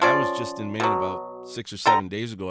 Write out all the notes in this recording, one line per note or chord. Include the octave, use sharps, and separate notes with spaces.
F3 C#4 D5
B2 F#3
D3 A4 G5 A#5